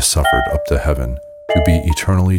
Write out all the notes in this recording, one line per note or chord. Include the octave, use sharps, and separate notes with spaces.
E5 F#5 G5 F6 A#6 G7
D5
A4 D#5 E5 G#5 C7 F#7
A#5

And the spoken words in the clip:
suffered up to heaven to be eternally